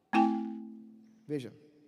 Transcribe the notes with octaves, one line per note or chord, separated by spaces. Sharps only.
A3 C4 E4 G5 G#5